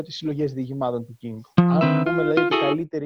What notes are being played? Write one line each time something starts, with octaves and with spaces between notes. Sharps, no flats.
F3
D3 D#3 C4 B4 E5
F4
F4
E4 F#4 G#4 A4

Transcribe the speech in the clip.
από τις συλλογές διηγημάτων του King. Αν πούμε δηλαδή ότι η καλύτερη